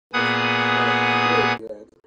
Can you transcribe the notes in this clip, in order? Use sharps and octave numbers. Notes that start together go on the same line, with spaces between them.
A#2 B3 G#4 F#5 D#6